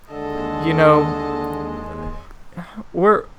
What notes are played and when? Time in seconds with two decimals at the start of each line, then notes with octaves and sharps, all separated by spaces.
0.12 D#2 D3 G#3 A4 D#5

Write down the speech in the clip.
you know, we're